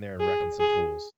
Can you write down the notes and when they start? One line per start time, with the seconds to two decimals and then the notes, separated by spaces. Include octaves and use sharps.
0.20 G#4
0.60 G#4